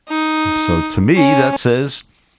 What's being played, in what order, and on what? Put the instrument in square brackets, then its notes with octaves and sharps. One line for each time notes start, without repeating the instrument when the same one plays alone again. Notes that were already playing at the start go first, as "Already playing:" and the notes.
[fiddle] D#4
C#4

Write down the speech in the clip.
So to me, that says